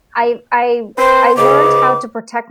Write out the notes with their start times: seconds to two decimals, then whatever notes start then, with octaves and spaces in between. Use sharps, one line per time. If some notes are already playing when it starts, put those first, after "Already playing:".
0.98 C4 B4 C5 C6
1.37 C#2 G#2 C#3 D6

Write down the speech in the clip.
i i I learned how to protect